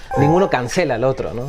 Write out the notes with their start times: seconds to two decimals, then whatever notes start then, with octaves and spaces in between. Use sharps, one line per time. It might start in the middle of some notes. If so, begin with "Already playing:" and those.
0.11 G5
0.14 C5
0.16 A#4
0.19 G#5